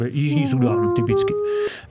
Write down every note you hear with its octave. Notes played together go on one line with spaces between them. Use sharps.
D4
C#4
C4
B3
F4
G4
G#4